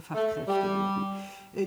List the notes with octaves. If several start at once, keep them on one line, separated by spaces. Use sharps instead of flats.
A3
G3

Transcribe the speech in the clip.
Fachkräfte werden. Äh,